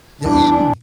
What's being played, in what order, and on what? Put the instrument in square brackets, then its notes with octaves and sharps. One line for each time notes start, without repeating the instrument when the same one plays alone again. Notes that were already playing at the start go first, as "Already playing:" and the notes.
[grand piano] E2 E3 G3 [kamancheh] D4